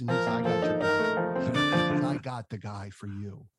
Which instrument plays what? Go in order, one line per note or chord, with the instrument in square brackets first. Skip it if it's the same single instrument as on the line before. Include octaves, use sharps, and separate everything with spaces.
[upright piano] F3 [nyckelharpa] A#4
[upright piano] A#3
[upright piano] F3 [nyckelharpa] A4
[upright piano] D#4
[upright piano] D#4 [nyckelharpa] A#4
[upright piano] A3
F3
C4
[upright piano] D3 [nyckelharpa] D5
[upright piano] F3
D3